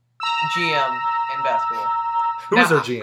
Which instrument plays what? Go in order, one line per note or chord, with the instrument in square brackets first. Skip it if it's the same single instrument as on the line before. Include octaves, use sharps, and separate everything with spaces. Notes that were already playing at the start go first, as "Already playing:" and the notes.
[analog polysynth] A#5 E6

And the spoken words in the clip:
GM in basketball. Who Now, is their GM?